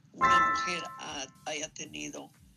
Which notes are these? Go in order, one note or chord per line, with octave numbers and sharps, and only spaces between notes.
C6 E6 A6 B6